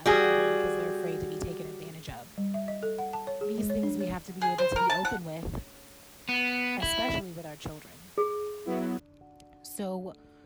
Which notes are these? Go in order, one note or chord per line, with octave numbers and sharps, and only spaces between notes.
G3 F#4 G#4
G3
E5
D#5
A4
F#5
A5
C#5
G#4
G#3
C#5
D4
C#5
G#4
C5
A#4
A5
F#5
B3
E4
G#4
F#3 B3 E4